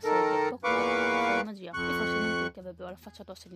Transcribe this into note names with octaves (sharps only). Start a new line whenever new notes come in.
D#3 A4 A#4
E2 A#2 B4 F5 C#6 D6
F2 C#6 F#6